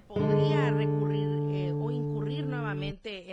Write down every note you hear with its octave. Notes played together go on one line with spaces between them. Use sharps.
D3 G#3